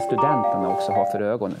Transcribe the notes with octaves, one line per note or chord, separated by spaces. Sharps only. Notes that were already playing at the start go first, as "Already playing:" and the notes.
Already playing: F4 D5 G5
G4
A#5 D6
D5
G5
D5 F5
G4
G5
D5
G5
D5 F5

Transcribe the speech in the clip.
studenterna också har för ögonen,